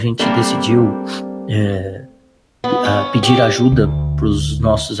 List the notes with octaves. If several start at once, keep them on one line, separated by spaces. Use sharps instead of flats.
G3 A3 A#3 C4 D4
B3
C#4
G4
D2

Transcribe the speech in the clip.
gente decidiu é, pedir ajuda para os nossos